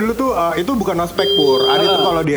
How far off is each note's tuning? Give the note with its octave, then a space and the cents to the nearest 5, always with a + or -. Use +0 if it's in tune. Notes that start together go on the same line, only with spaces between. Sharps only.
G4 +30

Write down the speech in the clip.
dulu tuh uh, itu bukan ospek pur. Ada tuh kalau di